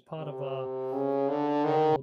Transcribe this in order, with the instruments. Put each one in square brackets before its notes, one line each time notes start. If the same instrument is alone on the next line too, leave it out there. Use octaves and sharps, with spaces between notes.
[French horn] C3
C#3
D3
D#3